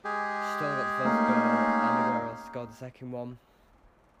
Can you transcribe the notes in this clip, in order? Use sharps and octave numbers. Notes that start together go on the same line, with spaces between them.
G#3 G4 G#4
A3 A#3 C#4 D#4 F5